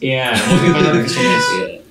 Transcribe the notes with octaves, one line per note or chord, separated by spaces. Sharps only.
B3
B4